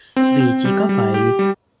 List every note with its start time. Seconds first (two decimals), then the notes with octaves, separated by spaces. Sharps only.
0.16 C4
0.40 C4
0.65 G3
0.89 G3
1.14 G4
1.39 G3